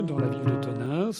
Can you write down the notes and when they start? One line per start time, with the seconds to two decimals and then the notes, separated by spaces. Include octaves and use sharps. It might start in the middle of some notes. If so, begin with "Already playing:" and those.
Already playing: E3
0.18 C#3
0.46 C#3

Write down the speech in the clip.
dans la ville de Tonins